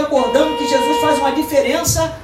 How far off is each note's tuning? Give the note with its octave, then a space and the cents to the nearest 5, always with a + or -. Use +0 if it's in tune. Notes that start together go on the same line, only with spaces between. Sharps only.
A#4 +20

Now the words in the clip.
abordando que Jesus faz uma diferença